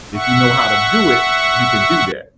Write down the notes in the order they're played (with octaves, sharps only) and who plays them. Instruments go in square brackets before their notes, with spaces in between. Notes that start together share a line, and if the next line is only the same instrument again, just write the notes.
[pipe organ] E5 F#5 C#6